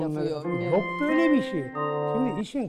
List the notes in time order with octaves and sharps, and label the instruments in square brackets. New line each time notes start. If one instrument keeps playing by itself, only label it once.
[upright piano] F3 [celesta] B4 [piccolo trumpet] C6
[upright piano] C4 [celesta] A#6
[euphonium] D3 [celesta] E4 C6 D#6 [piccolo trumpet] A#5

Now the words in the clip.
onları- yok, evet. Yok böyle bir şey. Şimdi işin